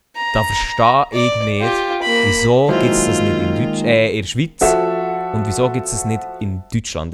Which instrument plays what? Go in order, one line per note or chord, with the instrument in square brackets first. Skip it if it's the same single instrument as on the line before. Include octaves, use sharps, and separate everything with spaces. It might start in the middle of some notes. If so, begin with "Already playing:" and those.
[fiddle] A#5
D5
F4 G4
A#3 B5
[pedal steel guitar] D#3 G#3 A#3 [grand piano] F#3 E4 C5 [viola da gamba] F4
[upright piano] F3 F#4 A4 E5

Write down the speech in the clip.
Da verstehe ich nicht, wieso gibt es das nicht in, Deutsch, äh, in der Schweiz und wieso gibt es das nicht in Deutschland.